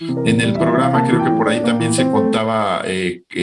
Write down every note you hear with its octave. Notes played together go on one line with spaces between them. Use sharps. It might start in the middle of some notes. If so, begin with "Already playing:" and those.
Already playing: E3
C3
A#4
E2
G3
E5
E3
E5
C3 F5
A#3 A5
E3
G5
A2
D4
A#3
E3
C4
A3